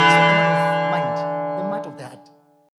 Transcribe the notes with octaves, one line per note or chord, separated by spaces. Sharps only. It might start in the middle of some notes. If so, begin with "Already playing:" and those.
Already playing: D3 E3